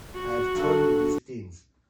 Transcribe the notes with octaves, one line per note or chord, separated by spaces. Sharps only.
F#4
G2 D#4 A4